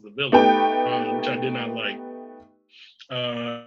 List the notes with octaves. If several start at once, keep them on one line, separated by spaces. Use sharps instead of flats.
A3 B3 D#4 G4 B4 G5